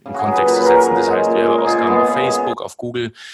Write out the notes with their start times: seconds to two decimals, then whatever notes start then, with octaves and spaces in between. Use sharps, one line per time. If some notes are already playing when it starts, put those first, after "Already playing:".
0.06 C#3
0.14 F#4 G#4
0.26 F#3
0.32 B4
0.46 A#2 B4
0.56 B4
0.66 F#3 A#4
0.77 A#4
0.87 C#3
1.07 G#3
1.26 A#2
1.46 G#3
1.58 A#4
1.66 A#2 G#4
1.87 G#3 B3
2.07 C#3
2.27 G#3